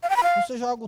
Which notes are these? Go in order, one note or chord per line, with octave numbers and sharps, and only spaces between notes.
F5
G5
B5
F5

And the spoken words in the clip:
não seja algo